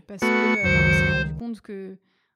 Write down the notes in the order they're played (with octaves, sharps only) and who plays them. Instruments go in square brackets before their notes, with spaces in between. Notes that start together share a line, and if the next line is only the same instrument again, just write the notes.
[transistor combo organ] A3 B3 F#4 [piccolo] C#7
[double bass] C#2 D#3 [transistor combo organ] F#2 [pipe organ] C5